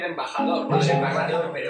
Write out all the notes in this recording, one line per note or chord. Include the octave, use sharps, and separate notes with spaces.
A3 C4 D#4 C#5 G#5
D3 D#3 F3 G#4 A#4 G5
A#4 C5 F5 G#5
D5
B4 A5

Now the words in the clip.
de embajador, ¿no? Es embajador, pero